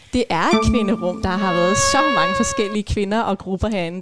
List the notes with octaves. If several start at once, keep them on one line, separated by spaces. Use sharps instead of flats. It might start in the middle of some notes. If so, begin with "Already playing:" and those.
A3 D6
C#5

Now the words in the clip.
Det er et kvinderum. Der har været så mange forskellige kvinder og grupper herinde.